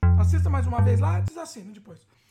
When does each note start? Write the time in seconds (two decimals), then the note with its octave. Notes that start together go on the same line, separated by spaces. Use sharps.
0.03 F2
0.78 G2